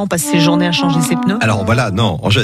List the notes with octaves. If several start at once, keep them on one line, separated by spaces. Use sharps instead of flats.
D4
C#4
B3
B3
A3
A3